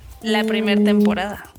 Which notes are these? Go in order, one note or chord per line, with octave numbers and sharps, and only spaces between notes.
A3
G#3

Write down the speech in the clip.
La primera temporada.